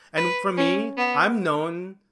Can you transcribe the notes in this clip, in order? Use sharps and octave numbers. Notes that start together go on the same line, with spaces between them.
B4
C#4
B3